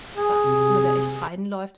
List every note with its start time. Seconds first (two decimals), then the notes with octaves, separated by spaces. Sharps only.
0.16 G#4
0.45 C3